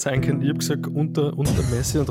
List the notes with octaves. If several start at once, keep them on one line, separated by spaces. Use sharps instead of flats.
B2 E3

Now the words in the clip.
sein kann. Ich habe gesagt, unter, unter Messi und